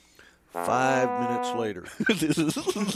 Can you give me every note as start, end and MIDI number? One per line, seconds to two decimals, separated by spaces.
0.55 0.81 41
0.84 1.70 59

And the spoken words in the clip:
Five minutes later,